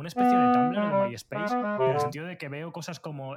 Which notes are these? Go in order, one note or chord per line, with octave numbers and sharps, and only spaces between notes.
B3
G#3
G3
G#3
B3
G#3
C3
D3